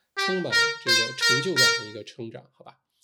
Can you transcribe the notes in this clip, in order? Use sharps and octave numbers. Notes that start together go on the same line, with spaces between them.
G4
A#4
C5
A#4
A#4